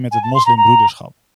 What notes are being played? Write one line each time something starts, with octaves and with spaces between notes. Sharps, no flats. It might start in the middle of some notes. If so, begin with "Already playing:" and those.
G#5
A5
C6
A#5
A#5